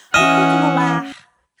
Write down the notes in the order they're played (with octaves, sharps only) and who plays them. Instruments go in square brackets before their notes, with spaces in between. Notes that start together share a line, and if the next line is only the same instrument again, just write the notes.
[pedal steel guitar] E3 G#5 F6 [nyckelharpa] C#4 F#5 [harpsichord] D#5 E5